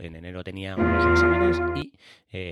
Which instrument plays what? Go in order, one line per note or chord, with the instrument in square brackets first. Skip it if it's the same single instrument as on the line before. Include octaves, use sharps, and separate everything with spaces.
[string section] E2 [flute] F4